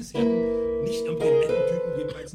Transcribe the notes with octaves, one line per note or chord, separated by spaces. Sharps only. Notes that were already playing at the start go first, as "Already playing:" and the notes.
A#3 E4 B4
D#4 G#4 A#4 D#5
A4 B4 C5